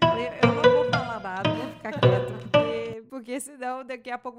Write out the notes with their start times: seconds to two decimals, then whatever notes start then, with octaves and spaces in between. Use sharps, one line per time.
0.02 E4
0.43 A#3
0.64 B4
0.93 F5
1.45 D#4
2.03 B2
2.54 D4